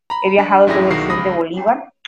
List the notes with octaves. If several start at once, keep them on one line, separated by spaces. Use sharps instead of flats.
A#5 B5
D4
A1 F#2 E4 G4 G#4 A#6
B1 D#3 F#4 C7
C#2 B5 D#6 A#6